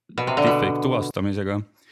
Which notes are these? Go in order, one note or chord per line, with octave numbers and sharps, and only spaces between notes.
B2
C3
D3
B2